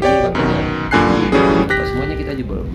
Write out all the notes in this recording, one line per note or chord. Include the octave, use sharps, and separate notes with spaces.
G4 C#5 D5 G5
F#2 B2 D#3
G2 A#2 D3 G#5 F#6 C7
A2 E3 F#3 G3 C#4 G#4
G4 F#6 A#6 B6